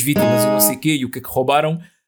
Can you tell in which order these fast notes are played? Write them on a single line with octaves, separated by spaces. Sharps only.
G#3 D#4 G#4